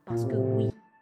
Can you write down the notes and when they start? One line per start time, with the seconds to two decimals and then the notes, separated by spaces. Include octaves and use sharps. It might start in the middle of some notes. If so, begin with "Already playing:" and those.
0.10 A#2
0.23 A2 C3